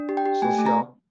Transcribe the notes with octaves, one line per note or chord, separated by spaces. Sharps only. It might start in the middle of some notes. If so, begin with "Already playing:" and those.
Already playing: D4
G4
G5
G4
A3 G#5
A3
A#5